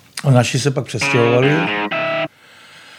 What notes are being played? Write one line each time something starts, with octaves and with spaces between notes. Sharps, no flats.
C#3
G2
G#2
D#3 E5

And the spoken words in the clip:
A naši se pak přestěhovali